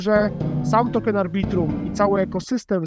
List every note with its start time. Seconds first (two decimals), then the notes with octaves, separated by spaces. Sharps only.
0.15 D1 F3
0.40 D3 D#3 G3 B3
0.86 A2
1.43 G#1 G#2 F3 A3
1.69 D#2 G3 A#3 D4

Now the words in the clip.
że sam token Arbitrum i cały ekosystem